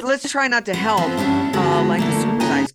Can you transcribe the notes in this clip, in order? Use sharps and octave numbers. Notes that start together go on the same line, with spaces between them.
B3
F3 B3 C4
G3 B3 C#4 D4 E4
D3 G#3 B3 F#4
D3 A3 A#3
C#3 B3 D#4 B4 G#5 A#5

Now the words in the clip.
let's try not to help uh like the Mhm. supersized